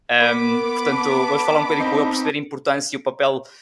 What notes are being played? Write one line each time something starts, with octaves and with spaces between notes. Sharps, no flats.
B3 A#4 B5 D6
A5
C4 D#4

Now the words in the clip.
Um, portanto, vamos falar um bocadinho com ele, perceber a importância e o papel